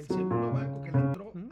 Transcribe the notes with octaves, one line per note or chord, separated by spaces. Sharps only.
F#3
A#2
C#3
C#3